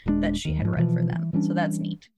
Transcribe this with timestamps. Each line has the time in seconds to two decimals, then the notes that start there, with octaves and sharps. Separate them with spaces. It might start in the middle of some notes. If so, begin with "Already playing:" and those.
0.06 D#1 G2 G#3 D4
0.45 D#2 D#3
0.62 G#2 F3
0.77 B2 E3 F3
1.14 E3
1.33 E3 G3 C#4 D4